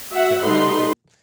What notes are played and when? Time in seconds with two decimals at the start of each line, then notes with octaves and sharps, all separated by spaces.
0.11 F#4 E5 F#5
0.41 G3 D#4 A4 B4 C6